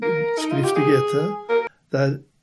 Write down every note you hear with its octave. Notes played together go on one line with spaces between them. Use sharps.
A#4
D#4
F4
G4
G#4
A#4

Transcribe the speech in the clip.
skrift i GT, der